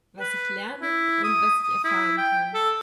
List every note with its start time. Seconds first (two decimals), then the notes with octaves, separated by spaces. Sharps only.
0.20 B4
0.82 E4
1.24 D#6
1.63 D#6
1.84 E4
2.17 G5
2.54 A4